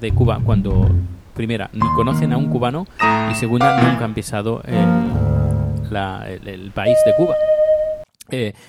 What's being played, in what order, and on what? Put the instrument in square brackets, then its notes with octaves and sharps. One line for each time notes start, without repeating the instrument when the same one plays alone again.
[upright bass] F#2 B2
D4
D2 A2
F#3 G3
A1 G2
F2 F4
[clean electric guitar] D#2 C6
D#3 A#3
[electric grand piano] A2 A3 A#5 D#6 A#6 E7
E7
B4 F5 F#5 D6
A#2 E3
[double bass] F3 A#3
G#1 D2
[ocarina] D#5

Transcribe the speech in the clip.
de Cuba cuando primera ni conocen a un cubano y segunda nunca han pisado el país de Cuba. Eh,